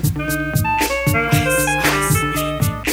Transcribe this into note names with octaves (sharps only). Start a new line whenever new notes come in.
D#4
A5
C#5
A#3
C5
G#5
G3
A4
D#5
D4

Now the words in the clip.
Ice, ice, baby.